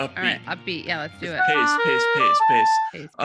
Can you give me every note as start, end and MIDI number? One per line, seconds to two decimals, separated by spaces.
1.39 1.52 78
1.55 1.74 62
1.78 2.16 70
2.20 2.39 74
2.40 2.87 81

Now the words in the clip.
All right, upbeat. Yeah, let's do it. Pace, pace, pace, pace. Pace, pace.